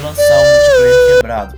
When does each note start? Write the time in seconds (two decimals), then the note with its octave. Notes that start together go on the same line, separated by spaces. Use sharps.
0.18 D5
0.76 B4